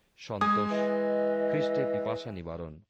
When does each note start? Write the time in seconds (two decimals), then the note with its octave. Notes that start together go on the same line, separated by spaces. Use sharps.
0.41 G#3 G#5 D#6 G#6
0.71 E3 D#5